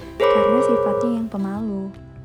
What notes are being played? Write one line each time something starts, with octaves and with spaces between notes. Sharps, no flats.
G#4 A#4 C5 C#5 B5 D6